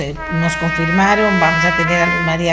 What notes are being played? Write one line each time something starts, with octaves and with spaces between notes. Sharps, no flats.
D#4
E4
F4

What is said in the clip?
eh, nos confirmaron, vamos a tener a Luz María